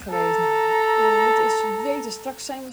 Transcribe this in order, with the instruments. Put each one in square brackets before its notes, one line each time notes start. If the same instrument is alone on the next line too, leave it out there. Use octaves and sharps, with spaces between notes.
[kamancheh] A4 A#5